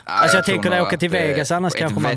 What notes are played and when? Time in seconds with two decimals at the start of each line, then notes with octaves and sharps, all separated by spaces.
0.17 E6
0.23 E5
0.28 F6